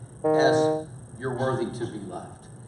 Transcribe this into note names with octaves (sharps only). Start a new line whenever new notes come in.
D#3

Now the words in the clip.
as you're worthy to be loved.